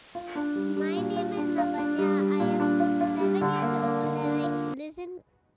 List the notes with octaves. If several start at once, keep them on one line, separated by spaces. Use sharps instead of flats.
F4
D4
G3
G3
A#2
F4
D4
F4
D4
G3
G3
A#2
D4
F4
F4
G3
D3
A#3
A#3
D3
D4
F4